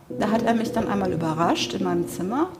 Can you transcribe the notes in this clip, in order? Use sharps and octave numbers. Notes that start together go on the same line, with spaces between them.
B2 B3
A#3
B2 G#3
A#3
B2
B2 B3
B2
B2
A#2
A#2
A#2
A#2 C#4